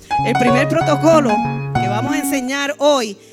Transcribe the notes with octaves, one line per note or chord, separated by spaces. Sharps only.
G#5
C#3
F#5
C#3 C#5
D#5
C#3 F#5
A#3
G#5
C#3
A#2 F#5
C#4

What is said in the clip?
el primer protocolo que vamos a enseñar hoy